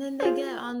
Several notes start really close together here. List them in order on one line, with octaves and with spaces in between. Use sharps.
C5 G#4 F4